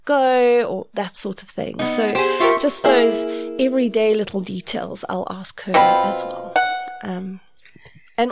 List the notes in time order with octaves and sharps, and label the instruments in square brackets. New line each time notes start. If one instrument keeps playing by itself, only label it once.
[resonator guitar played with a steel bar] B3 D#4
[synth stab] G4 G#4 [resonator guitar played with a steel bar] C5
[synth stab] F4 G4 A#4 [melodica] E5 C6 C#6
[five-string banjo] A#3 E4 G#4
[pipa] B2 C4 F4 B5
F#5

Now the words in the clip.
go? Or that sort of thing. So just those everyday little details I'll ask her as well. Um, and